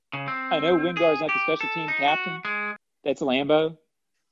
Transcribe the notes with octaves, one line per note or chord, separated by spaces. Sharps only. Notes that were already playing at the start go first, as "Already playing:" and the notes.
C#3
C4
G#4
G4
A4
D#4
F#4
G#3